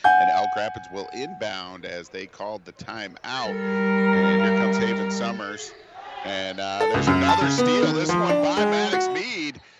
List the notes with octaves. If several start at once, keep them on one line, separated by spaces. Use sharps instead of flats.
F#5 G#5 G6
G3 A#4
A4
C#2
F#2
A5
C#3
B3
D#3
F3
D4
G#3
F#4